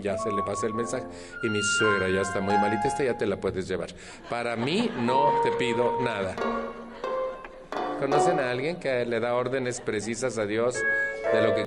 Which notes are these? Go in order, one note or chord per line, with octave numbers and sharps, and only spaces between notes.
E5
C#6
F2
F6
C6 G6
F5
G#5
A#4
A#3 C#5
C5
D3 F3
F#4 D5
A4 C#5
A#4 C5 D5 E5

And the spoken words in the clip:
ya se le pasa el mensaje. Y mi suegra ya está muy malita, esta ya te la puedes llevar. Para mí no te pido nada. ¿Conocen a alguien que le da órdenes precisas a Dios de lo que